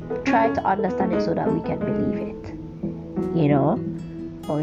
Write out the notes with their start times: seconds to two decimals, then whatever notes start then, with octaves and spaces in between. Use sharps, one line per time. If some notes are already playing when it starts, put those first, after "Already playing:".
Already playing: B2
0.10 B3 A4
0.27 C#4
0.44 A4
0.79 A4
0.88 B3
1.00 A3
1.13 G#3 D#4
1.46 A3 A4
1.64 B3
1.81 G#3 A3
2.14 E2
2.49 D#3
2.83 E2
3.16 E2 F#3
3.51 E2
3.86 E2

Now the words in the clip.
try to understand it so that we can believe it. You know? Or